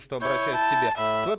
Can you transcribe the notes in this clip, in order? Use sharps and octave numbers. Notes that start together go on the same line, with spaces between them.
E4 C#5 G6
A5
A2 E5 B5